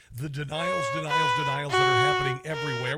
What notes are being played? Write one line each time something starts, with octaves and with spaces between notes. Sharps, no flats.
C#5
B4
F#4
A#4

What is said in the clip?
The denials, denials, denials that are happening everywhere.